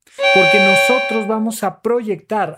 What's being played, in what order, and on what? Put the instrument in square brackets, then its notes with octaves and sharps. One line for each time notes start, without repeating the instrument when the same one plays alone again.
[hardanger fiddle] C#5 G5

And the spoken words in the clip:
porque nosotros vamos a proyectar.